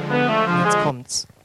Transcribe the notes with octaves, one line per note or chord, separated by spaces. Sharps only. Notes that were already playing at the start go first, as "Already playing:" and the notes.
Already playing: D3 F3 G#3
B3
A3
F3
G#3